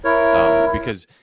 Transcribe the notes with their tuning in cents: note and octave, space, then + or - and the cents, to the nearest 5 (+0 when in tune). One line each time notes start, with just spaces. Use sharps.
E4 +15 A#4 +5 C#5 +0